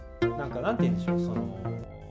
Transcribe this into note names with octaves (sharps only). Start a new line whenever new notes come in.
A#2 F4
A#2
F3
F3
A#2
A#2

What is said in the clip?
なんかなんて言うんでしょう、その、